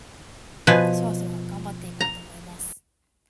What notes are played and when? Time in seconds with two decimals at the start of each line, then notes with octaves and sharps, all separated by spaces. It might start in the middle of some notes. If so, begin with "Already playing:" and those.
0.67 B2 F3 B4 G#5
2.01 A#5